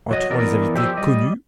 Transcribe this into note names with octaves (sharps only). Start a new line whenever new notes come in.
F#3 D#5
E3 B3 A#4 D5 D#5
F3 G4 D5 E6
G3 D5 D#5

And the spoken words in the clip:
en trouvant les invités connus